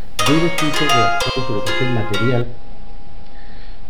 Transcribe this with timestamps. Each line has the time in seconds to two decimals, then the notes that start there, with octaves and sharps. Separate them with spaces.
0.19 D#5
0.26 A#3 C#5
0.58 D#5
0.74 F4 G#4
0.89 F5
1.20 A#3 C5
1.67 F4 G#4
2.14 C#4